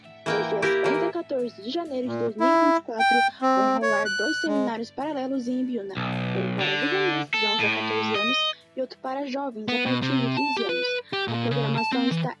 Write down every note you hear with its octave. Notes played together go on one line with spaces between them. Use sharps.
E3 A#3 G5
A#3 E4 G4 A#4
E3 A#3
A#2
E4
G5
C4
C#5
F#6
G#3
B1
D3
A4
A2
D#5
B3
B2
C3
A5
G4
B4
G4
A#2
C#3
A5
C4
E3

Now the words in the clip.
Nos dias 11 a 14 de janeiro de 2024, vão rolar dois seminários paralelos em Ibiúna. Um para juvenis de 11 a 14 anos e outro para jovens a partir de 15 anos. A programação está